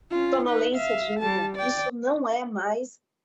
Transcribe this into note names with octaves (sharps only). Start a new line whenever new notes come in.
C#4 F4
D#4 B4
E5 F5
G3 A5
D5 G5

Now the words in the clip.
sonolência diurna, isso não é mais